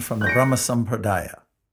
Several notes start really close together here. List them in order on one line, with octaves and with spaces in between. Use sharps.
F#6 G6 A#6 D7 C#7